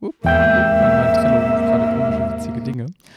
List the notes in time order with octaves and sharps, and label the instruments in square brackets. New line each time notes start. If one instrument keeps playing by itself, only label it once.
[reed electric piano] E2 G5 G6 [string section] G#2 C3 A#3 [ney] E5